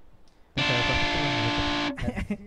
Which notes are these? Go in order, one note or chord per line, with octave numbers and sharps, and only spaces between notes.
D4 F4